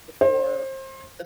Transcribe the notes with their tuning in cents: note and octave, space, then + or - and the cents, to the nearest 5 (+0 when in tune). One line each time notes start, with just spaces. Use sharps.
C5 +30